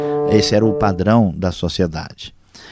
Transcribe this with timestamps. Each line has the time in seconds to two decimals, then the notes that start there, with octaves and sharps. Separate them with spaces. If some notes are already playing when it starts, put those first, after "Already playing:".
Already playing: D3
0.61 D3